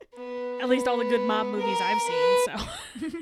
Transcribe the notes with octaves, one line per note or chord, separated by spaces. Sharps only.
B3
B3
A#4
B4